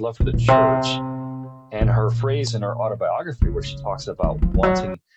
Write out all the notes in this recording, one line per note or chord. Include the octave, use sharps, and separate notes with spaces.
C3
A#2
C3
A#2
C#3
D#3
F3
F3
F#3